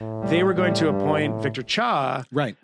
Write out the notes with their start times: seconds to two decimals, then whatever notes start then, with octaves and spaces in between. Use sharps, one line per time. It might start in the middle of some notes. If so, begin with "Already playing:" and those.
Already playing: A2
0.22 G3
0.54 A2 G3
0.88 G2
1.20 A2